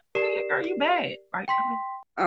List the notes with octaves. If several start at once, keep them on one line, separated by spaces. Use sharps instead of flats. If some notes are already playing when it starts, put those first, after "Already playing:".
G4 A#4 D5 C7 E7
G5 C6 B6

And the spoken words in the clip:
Girl, you bad. Like I mean, I